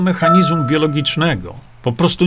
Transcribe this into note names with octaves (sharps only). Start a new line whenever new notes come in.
E5 E6